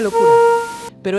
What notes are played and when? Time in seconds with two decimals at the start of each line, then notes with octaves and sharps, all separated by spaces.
0.13 A#4